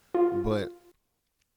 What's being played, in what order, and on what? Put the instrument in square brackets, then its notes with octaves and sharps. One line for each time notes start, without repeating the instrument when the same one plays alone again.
[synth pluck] F4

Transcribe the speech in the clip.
But